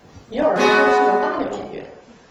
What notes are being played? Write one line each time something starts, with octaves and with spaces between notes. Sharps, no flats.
G#3 B3 F#4